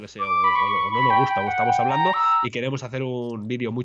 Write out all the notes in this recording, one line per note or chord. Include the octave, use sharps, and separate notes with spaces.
D6
B5
C#6
B5
G5
G5
F#5
G5
A#5
E6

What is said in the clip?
que sé, o, no nos gusta o estamos hablando y queremos hacer un vídeo muy